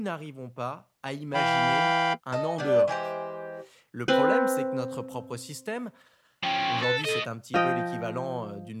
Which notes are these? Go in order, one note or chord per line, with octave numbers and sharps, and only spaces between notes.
E3 F5 G5 B5
A4 D#5
G3 B3 D4
E3 G#3 G4 C5
C4 B4
F3 C#4 G5
A4 B4
B2 A4 D#5
F3 D#5 G5